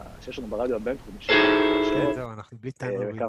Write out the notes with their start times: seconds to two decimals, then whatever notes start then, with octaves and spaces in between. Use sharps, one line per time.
1.29 D#4 E4 F#4 G#4 A4 C5